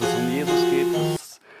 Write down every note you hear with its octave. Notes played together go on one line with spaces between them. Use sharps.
F3 F#4 G#4
F3 F#4 G#4
D#3